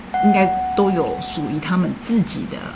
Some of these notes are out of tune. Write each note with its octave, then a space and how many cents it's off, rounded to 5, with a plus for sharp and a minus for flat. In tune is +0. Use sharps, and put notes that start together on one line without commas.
F#5 +5